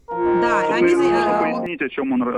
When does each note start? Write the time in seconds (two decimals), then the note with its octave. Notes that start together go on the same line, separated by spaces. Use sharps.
0.10 F3 A#4
0.25 D#3
0.68 F3
0.83 F3
0.97 G#4
1.11 G#3
1.26 A#3
1.39 C4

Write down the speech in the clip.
Да, Тут, они... наверное, нужно пояснить, о чем он,